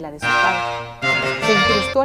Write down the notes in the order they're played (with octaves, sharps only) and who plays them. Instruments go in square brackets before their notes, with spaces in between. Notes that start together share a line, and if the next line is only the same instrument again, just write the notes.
[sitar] A#2 [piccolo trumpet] G5
[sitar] C3 [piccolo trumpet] F5
[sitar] A#2
C3
[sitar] A3 [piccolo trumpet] D5
[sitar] A#3
C4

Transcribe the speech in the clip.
la de su padre. Se incrustó